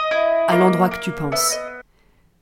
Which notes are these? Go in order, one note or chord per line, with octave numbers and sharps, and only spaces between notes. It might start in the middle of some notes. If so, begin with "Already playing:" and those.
Already playing: D#5
E4
A#3
A#3
B3 E5
D#5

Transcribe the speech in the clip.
à l'endroit que tu penses.